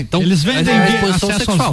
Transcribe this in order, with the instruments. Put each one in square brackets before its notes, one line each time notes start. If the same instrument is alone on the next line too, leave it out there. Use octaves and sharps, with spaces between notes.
[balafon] E3 B4 [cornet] A4 [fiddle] G5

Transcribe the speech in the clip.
Então, Eles vendem a, a exposição sexual.